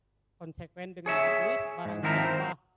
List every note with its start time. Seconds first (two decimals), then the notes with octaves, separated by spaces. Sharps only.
1.06 G#4 C#5 E5
1.85 G#2
2.03 D#3 F3 C4 E4 A#4 A#5
2.25 C5